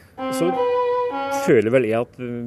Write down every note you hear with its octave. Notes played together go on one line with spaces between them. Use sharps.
C4
B4
C#4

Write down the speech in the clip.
så føler vel jeg at,